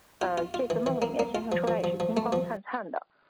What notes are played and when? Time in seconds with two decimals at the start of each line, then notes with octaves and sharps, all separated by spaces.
0.22 F4
0.38 F4
0.54 F4
0.70 E3
0.86 E3
1.02 A#3
1.19 A#3
1.35 F4
1.52 F3
1.68 F3
1.84 F3
2.00 F3
2.17 A3
2.32 F3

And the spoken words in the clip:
呃，这次梦里面先生出来也是金光灿灿的。